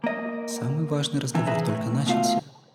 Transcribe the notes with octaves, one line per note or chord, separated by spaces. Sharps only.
A#3 D#5
C3 E3
G#4 B4 E5 G#5 A#5
A2
B2 A3 F4 F5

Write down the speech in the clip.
Самый важный разговор только начался.